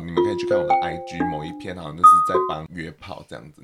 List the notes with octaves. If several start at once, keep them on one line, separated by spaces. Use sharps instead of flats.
F4
C5
G5
D4
D#6
F#4